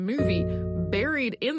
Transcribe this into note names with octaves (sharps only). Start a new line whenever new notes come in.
A#1 F#2 F3 F#4 A4 D#5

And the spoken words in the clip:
movie buried in